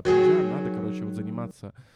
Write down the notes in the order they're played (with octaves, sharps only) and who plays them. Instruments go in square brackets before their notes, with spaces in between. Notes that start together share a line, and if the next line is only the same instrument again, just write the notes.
[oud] D#3 F#3 G#4 [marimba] F#4